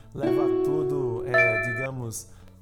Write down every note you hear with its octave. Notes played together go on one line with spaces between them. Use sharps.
E4 F#4
E5 A6 D7